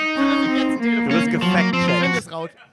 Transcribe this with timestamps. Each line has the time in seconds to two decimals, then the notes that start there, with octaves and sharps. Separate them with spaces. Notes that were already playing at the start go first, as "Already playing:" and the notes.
Already playing: D#4
0.17 C#4
0.48 C4
0.79 A#3
1.10 A#3 C#4
1.42 F3 F#3
1.58 A#3
1.72 F3 C4
1.89 F4
2.04 F#4